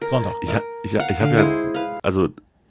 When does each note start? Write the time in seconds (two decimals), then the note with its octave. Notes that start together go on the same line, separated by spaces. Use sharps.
0.02 A#4
0.48 A#4
1.00 F5 F#5
1.20 D3 F5
1.37 G#3 E4 G#4 C5
1.74 B4 F5